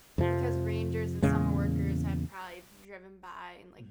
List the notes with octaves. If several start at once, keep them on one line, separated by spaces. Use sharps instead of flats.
F2 C3 F3
E2 A#2 C#3 G#3